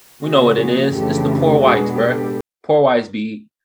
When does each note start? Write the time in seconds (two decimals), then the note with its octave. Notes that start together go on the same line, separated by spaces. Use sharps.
0.21 C#3 F3 A#3 F#4 G#4
0.56 F#4 G#4
0.91 F2 C#3 E3 A3 D4 G4 A4
1.61 B2 G#3 B3 D4 F#4 G#4
1.96 G4 A4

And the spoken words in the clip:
we know what it is. It's the poor whites, bro. Poor whites be